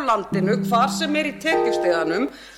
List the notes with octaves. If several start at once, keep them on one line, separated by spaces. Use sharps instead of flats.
E3 G3
F4 G#4 A#4 D#5 G5 A5